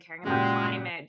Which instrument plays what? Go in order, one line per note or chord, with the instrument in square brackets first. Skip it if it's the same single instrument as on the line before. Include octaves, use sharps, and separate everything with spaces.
[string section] A#2 [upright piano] C#3 F#4 G4 [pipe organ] G#3